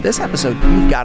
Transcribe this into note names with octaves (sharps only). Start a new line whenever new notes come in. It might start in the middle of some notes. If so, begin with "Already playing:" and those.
Already playing: G#2
D#3 F#3 C4
C#2
C#3 F#3 C#4 E4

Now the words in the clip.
This episode you've got